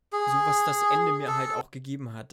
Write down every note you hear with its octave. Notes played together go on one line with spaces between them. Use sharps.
G#4
A4